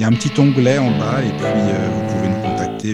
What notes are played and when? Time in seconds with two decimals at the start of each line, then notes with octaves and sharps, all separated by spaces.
0.12 G#3 A3
0.87 D2
1.40 A2 G4 B4 E5
2.44 A1 F#5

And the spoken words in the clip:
y a un petit onglet en bas et puis euh, vous pouvez nous contacter